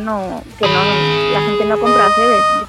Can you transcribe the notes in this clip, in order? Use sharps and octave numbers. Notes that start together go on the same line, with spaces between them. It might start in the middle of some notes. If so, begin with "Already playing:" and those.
G#4 B5
D#5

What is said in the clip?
no, que no, la gente no compra CDs. Yo